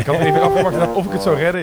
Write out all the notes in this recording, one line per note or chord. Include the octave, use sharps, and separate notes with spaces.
G4
A#2
G2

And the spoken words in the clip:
Ik had even afgewacht of ik het zou redden.